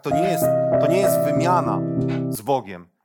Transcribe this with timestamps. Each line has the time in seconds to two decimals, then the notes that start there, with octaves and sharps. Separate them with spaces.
0.10 E3 D#5 F5
0.41 C3 D#5 F5
0.72 C3 D5 E5
1.03 E3 D5 E5
1.35 C3
1.66 E3
1.97 C3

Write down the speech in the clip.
To, nie jest, to nie jest wymiana z Bogiem.